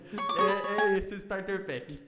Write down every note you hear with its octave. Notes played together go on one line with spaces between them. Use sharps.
C#5 C#6
D6
G#4 C#6
B5
C#5
G#5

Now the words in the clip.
É, é esse o Starter Pack.